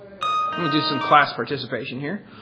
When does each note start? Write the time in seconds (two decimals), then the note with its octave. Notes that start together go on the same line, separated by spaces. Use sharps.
0.23 D#6
0.53 D#4
1.01 D6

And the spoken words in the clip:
I'm going to do some class participation here.